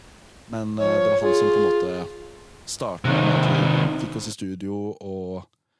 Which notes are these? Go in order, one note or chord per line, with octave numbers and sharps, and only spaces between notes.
F3 C#5
F4 G#4
C3 D#3